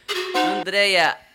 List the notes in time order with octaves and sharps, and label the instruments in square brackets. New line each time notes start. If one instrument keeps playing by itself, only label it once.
[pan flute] G#4
F#4
[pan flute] D#4 [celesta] C5 F#5 C6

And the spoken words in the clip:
Andréia,